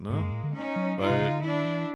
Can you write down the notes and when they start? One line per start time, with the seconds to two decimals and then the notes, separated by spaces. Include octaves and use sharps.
0.10 G#2 G#3 A#3
0.21 F#2
0.32 A2
0.44 D3
0.54 C#4 D#4
0.76 F#3
0.99 D#4 F4
1.10 C3
1.21 C#3
1.32 D3
1.43 D#3 D4 E4
1.65 E3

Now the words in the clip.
ne? Weil